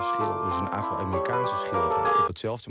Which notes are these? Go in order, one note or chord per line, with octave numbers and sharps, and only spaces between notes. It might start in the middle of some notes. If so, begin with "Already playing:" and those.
Already playing: A#3 F4 D5
A3
C4
E4
G3 C#5
B4
G3
A#3 A#4
A4
A#3 G#4